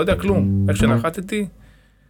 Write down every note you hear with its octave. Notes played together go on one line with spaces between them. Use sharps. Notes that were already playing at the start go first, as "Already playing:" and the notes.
F2
G2
A2
A#2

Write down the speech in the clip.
יודע כלום. איך שנחתתי,